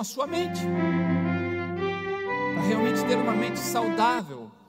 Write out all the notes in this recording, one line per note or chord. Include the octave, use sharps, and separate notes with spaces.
G2 F3 C4 F4
E4
F4
G4
C3 G3 B3 D4 B4
A4
F4
E4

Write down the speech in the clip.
a sua mente. Para realmente ter uma mente saudável,